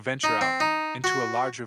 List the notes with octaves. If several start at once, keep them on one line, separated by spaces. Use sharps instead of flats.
D#4
C4
D#4
F#4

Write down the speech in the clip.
venture out into a larger